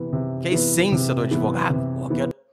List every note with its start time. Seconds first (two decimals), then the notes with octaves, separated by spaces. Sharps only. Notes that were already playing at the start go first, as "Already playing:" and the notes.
Already playing: C3 E3 B3
0.13 C3
0.52 E3 B3
0.92 C3
1.31 E3 B3
1.70 C3
2.10 E3 B3